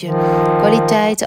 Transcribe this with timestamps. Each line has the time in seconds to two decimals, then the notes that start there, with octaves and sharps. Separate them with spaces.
0.03 D#3 F3